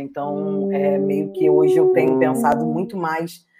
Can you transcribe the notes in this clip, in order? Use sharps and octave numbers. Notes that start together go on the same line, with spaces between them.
G3
F#4
C3
A#3